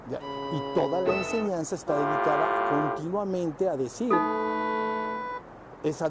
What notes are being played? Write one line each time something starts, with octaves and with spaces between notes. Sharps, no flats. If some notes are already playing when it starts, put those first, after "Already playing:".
C#3 B5
F1 A4 E5 D#6 E6
A2 F4 G4
A3 D#4 A4 B4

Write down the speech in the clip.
Y toda la enseñanza está dedicada continuamente a decir, esa